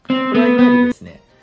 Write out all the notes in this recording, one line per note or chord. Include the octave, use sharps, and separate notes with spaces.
C4
B3
B3